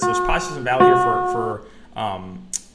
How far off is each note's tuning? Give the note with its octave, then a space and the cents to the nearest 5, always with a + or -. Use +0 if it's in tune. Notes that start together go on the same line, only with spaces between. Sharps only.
F#4 -45
F#4 -30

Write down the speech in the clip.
So there's possibly some value here for for um,